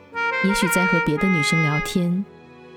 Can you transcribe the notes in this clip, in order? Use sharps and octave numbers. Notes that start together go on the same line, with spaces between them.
A#4
C5
A#4
C5
A#4
G#4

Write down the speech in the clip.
也许在和别的女生聊天，